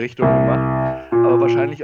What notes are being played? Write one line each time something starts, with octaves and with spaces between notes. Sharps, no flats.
C2
A#2